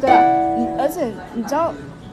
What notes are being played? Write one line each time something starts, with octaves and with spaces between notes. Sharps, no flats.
E4 D5 F#5